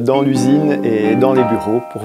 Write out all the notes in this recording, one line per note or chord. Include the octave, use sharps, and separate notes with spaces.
D3 B3 C#7 G7
D3 G3 C4
G3 D4 G5 D7
D#5 F5 G5 A#5 E6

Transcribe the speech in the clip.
dans l'usine et dans les bureaux pour